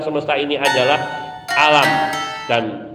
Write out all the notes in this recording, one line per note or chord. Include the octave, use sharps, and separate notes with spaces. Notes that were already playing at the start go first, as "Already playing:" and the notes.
F#5 A5 A#5
F#4 F5
C#4 D#4 G4
A4